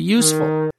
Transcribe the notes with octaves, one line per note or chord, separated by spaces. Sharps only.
D#3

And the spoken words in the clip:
useful,